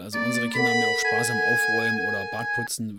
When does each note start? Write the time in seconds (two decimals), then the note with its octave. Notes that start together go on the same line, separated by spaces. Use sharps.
0.14 A#3 D5
0.55 A4 A#4 F#5 B5
1.05 G#5
1.97 G#5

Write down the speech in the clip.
Also unsere Kinder haben ja auch Spaß am Aufräumen oder Badputzen.